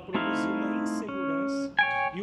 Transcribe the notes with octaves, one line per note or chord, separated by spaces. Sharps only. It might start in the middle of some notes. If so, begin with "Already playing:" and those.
A3 C4 D#4 E4 F5
C#4
C#5 G5 G#5